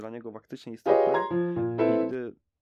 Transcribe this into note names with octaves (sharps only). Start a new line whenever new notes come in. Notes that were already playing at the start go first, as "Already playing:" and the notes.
F4 G4 G#4 B4 C#5 D#5
A#5 C6 G#6
F3
A#2
C4 E4 A4 B4 E5